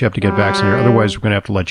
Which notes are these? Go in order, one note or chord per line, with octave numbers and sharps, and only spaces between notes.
F#3 G3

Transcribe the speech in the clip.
you have to get vaccinated. Otherwise, we're going to have to let